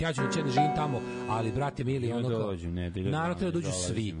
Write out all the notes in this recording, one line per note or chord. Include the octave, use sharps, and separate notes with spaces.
B2 G3 A#3 C#4
F#5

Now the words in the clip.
Ja ću da će ne živim tamo, ali, brate mili, ono kao... dođu, nedelju Naravno dana treba da dođu svi.